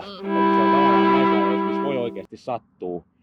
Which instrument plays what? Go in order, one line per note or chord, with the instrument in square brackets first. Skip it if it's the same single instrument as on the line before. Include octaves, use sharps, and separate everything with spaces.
[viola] G3 E4